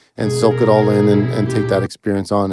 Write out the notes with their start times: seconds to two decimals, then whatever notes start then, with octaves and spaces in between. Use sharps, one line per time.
0.19 B2 G#3 C#4 G#4
0.51 A#4
0.82 G#4
1.14 E4
1.46 A#2 A#3 C#4 G4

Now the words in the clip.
and soak it all in and, and take that experience on.